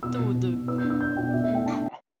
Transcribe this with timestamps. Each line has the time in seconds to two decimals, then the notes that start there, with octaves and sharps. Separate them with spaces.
0.03 B2 E6
0.19 B2
0.35 B2
0.52 B2
0.68 B3 E6
0.78 G6
0.84 D4
0.90 E6
1.00 B3 G6
1.17 B2 G5
1.27 D5
1.33 B2 E5
1.44 E5
1.50 A3 G5
1.65 D4 A5